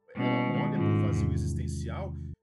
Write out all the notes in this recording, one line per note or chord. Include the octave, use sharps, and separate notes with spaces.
B2 G3 A#3 C#4 E4
D#3 G#3 C#4 F4
G#2 D#3 G#3 C#4 F4
E2 C3 E3